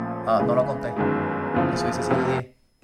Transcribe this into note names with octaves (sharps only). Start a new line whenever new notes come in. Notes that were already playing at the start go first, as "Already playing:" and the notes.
Already playing: A#1 A#2 F3 A3 C#4
C#3 E3 G#3
G1 F#2 D#3 G#3
F#1 E2 C#3 F3
F1 F2 C3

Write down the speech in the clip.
No, no lo conté. Eso hubiese sido 10.